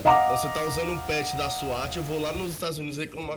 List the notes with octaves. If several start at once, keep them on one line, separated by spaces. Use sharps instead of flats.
D#5 F5 F#5 A#5 D6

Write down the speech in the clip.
Então você tá usando um pet da SWAT, eu vou lá nos Estados Unidos reclamar